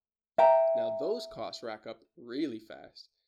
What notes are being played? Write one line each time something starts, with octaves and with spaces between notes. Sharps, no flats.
E5 G5 A#5